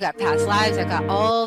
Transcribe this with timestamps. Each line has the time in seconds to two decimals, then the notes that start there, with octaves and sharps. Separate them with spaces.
0.18 G2 D#3 A#3 A#4